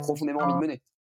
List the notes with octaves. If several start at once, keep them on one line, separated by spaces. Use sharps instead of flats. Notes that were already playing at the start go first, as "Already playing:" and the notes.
Already playing: D3
F3 F5 B5 D6 F6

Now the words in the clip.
profondément envie de mener.